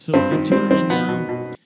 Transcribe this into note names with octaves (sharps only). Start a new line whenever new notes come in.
G2 C4
D#3
G3 C4
D#3 C4
B2 B3
B2
B2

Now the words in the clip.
So if you're tuning in now